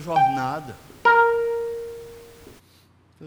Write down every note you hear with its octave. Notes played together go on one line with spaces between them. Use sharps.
G5
A#4